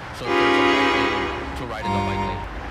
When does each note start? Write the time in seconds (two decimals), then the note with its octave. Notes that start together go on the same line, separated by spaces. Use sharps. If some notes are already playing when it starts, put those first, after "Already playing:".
0.25 C#4 D#4 F4 G4 G#4 B4
1.82 G2 F4 A#5